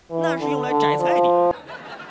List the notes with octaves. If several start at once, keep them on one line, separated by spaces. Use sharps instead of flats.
E3
D3
D3
F3